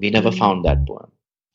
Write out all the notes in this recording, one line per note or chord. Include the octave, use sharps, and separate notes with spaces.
F#3
C#2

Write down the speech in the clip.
We never found that poem.